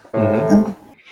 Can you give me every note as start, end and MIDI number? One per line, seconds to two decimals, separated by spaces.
0.14 0.68 45
0.14 0.68 48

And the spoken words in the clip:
ah,